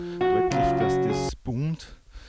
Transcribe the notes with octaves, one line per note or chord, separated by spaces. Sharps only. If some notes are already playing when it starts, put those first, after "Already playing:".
Already playing: F3
F#4
C#3 F#3 F4
F#4
G#4